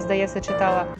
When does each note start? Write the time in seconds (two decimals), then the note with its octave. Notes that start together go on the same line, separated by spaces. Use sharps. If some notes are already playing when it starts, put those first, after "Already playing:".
Already playing: A#1 A2 E3 C5
0.48 A#1 A2 E3 D5
0.67 C5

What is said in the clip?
здаецца, чытала